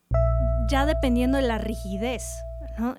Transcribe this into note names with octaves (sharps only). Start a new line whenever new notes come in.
A#1 E5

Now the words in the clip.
ya dependiendo de la rigidez, ¿no?